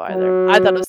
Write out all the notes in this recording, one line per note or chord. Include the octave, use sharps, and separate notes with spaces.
F#3